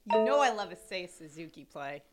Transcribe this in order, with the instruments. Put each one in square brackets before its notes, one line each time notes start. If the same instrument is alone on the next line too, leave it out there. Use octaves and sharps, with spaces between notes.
[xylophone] A4 E5 A#5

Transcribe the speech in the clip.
You know I love a Seiya Suzuki play.